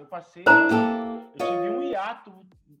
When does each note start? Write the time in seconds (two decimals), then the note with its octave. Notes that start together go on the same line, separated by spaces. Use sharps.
0.46 D4 E4 A#4 C5 A#5
0.70 A#3 G4 A4
1.39 F4 C#5 D#5